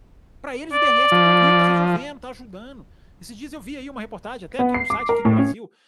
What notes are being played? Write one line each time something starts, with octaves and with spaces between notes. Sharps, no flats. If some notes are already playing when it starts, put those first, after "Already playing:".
D5
F3
B3
C7
D6
A#4
A2
C#4